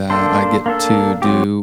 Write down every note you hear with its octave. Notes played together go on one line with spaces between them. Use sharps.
A#3 D4 A4 C5
A#3 D4 A4
F#3 C4 G4